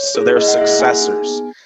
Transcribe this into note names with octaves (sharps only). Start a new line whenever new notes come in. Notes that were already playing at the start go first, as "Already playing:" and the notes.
Already playing: C#5
E4 G#4
A#3 D#5
F#5
E4 G#4 E5
F#5
A#3 G#5
D#4 G#4
B3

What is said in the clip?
So they're successors.